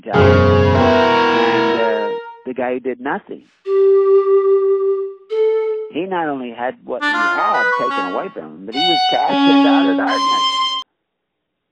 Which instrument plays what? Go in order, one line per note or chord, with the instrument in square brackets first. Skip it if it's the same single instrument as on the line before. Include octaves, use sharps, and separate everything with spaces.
[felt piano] E1 F#2 F6 [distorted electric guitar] C#3 [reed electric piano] G#4 C5
[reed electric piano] B3 G5 C6 [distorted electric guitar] E4 F#4 [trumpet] A#4 [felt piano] E5
[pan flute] G4
A4
[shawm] D4
F4
D#5
B4
C#6
C#4
[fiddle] F#5
C#4
C6